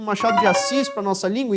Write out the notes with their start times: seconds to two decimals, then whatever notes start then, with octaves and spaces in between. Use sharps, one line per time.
0.20 C#6
0.29 F5
0.37 B5
0.46 G5
0.54 C#5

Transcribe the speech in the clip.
Machado de Assis para a nossa língua,